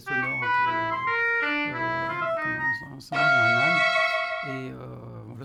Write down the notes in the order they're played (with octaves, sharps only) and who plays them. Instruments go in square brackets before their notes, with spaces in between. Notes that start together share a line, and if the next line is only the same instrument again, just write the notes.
[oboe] G4
C#6
B4
E4
C6
A#4
D4
E4
F4
E5
D#4
A#5
[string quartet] E5 C#6 [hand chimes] F5 F6